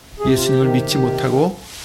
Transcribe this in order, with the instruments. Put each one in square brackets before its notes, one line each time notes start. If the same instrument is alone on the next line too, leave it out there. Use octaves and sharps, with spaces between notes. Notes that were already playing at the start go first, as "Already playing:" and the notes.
[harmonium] C3 G#4
G4
F4
G4
D#3
C3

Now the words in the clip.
예수님을 믿지 못하고